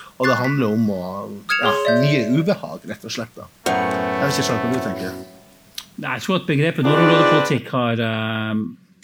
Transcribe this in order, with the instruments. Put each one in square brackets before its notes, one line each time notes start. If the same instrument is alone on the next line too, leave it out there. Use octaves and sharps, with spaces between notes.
[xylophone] C#6 F#6 A6 C7
B6
D#6 F6 G#6 C#7 E7 F7
G#4 C#5 C6
D5 E5 G6
[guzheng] F#2 B3 [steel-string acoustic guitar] A2 [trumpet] A3 [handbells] C5 F#5 C#7
[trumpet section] C4 D4 B4 [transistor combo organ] D#4 F4 G#4 [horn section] D5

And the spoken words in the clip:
og det handler om å, ja, mye ubehag, rett og slett. da. Jeg vet ikke selv hva du tenker. Jeg tror at begrepet nordområdepolitikk har uh,